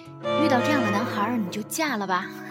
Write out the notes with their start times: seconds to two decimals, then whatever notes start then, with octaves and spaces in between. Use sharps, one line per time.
0.23 A2 F3 D5
0.58 D#5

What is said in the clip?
“遇到这样的男孩你就嫁了吧”，